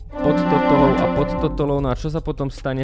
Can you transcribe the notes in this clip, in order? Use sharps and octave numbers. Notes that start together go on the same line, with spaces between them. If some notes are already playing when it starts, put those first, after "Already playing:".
F3 F#3 C4 D4